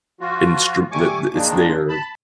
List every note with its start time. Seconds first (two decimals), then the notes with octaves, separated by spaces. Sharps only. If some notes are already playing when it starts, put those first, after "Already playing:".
0.21 F3 F4 F#4
0.92 G3 A3 G#5 C#6 D6
1.34 A#2 D#3 F3 G#3 A#3 D4
1.89 A5 B5